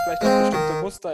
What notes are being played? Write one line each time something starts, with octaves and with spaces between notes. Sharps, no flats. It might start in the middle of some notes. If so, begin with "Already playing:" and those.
Already playing: F5
G#3 C4
D#3